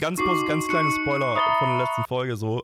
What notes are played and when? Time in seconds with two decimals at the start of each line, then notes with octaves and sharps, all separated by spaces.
0.18 D#4 F#4 C#6 D6 C7 F#7
0.69 D#4 C#6 F#6 C#7
1.36 E5 A#5 B5 D#6 A6 G7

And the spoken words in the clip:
ganz kurz, ganz kleines Spoiler von der letzten Folge so.